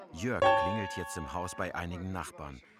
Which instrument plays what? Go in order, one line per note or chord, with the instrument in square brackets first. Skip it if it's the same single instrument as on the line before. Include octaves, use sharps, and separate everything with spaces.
[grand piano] C#5 G5 A5